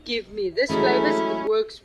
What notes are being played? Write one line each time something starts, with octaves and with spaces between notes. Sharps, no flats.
F#3 G#3 A3 C#4 E4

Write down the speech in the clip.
give me this flavors. It works